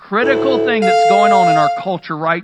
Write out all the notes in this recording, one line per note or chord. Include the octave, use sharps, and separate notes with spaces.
D2 A2 E4 A4
F5